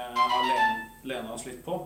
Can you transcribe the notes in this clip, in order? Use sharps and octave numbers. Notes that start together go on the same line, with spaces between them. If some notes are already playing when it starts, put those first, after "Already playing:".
C6
B5
A#5
A5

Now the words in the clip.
har len, lena oss litt på.